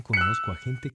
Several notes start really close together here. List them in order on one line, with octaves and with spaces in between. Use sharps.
C#7 F#6 E6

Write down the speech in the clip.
conozco a gente